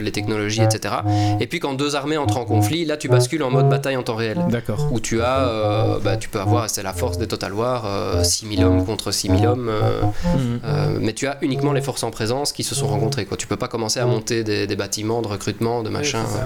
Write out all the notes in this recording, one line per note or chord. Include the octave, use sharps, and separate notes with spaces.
G#2
A2
G#2
G#2
G#2
B2
C#3
F3
D3
F2
F2
F#2
G#2
A2
G#2
A2
G#2
F2
F2
F#2
F#2
G#2
A2
G#2
F3
D3
C#3
C#3
B2